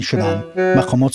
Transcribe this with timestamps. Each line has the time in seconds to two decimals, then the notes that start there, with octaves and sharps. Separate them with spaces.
0.16 F#3
0.22 E3
0.57 F#3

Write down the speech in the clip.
شدند. مقامات